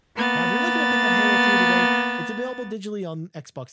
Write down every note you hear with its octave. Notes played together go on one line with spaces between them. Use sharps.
A#3 B3 A6